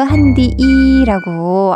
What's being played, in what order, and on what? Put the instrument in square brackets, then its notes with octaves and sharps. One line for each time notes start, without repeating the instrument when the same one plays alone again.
[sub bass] C2 [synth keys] G2 C#7
[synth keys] F#6 D7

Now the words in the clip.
한디이라고.